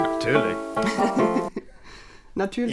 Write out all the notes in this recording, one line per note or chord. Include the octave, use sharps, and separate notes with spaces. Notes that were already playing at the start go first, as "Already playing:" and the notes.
Already playing: E4 G4 A4
A3 C#4
A3 C#4
G3 A#3
F3 A3